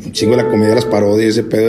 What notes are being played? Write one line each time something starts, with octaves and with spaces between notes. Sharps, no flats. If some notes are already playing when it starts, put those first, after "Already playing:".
A4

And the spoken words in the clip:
chingo la comedia, las parodias, ese pedo.